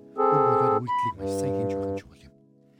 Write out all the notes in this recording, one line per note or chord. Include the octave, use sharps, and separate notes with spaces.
C4 G#4 A4
B5
G2